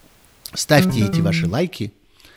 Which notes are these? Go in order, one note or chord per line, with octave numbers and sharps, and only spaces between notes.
F#3
C3
G3
E3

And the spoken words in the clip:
ставьте эти ваши лайки